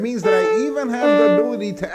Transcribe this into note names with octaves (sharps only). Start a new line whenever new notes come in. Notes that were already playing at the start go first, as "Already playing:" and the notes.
A4
D4